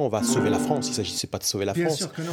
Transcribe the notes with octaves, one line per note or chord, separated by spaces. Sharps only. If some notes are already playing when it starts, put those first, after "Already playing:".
A#2
C3
D3
B2